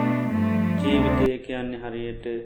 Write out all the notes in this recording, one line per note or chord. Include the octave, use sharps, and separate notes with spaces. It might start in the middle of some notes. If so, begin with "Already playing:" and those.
Already playing: B2 A3 D4
G2 F3 A3
D2 C3 G3 D4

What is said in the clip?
ජීවිතය කියන්නේ හරියට